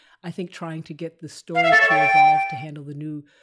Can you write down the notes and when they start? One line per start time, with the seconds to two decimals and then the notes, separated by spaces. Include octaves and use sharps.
1.54 F5
1.63 E5
1.71 A4
1.80 C#5
1.88 G5